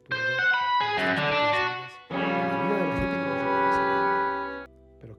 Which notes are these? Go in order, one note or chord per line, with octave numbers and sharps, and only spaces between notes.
C5
F#5
B5
G#4
F#2
D3
D4
F#4
F2 C#3 G3 C#4
G4 B4